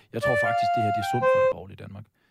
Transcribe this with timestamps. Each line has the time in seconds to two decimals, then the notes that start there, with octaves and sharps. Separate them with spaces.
0.22 D5
0.45 F5
1.02 G5
1.22 C5